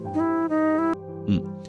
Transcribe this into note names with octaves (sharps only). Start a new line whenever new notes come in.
D#4
E4
D#4
E4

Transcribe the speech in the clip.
嗯，